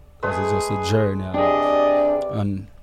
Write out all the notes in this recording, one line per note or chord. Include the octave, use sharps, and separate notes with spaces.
G#3 A3 G#4 B4
C3 D4 G4 G#4 D5 D#5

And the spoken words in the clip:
Because it's just a journey of life. And